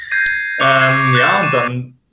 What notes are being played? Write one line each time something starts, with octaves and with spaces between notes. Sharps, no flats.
G6 G#6 A#6 C7 D#7
C#6 D6 C#7 D#7 F7
G#6 C7
F#6 G6 A6 A#6 E7
D#7 E7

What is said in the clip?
Ähm, ja, und dann